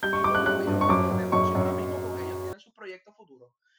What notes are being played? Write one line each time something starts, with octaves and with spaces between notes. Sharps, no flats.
G3 G6
C#6
G3 D6
F#6
G3 F#6
G2
C#6
F#2 D6
F#2
F#2 C#6
F#2